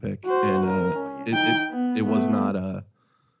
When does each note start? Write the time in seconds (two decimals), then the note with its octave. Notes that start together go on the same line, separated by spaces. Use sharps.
0.25 F#4 C5
0.65 A#4
0.94 C#4
1.31 D#4 G5
1.70 B3
2.04 A3 B3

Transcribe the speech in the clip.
pick, and Oh, uh, yeah. it, it it was not uh